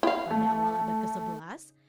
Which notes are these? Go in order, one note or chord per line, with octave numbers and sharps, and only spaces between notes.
E4 F5
A3